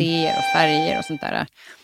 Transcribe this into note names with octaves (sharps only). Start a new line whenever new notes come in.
G5